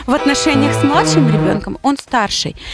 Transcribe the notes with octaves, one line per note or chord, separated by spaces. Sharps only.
E4 G4 B4
A2
D#3